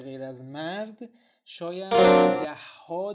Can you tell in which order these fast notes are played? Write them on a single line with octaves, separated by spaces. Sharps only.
A#3 F4 F#3 C4 D4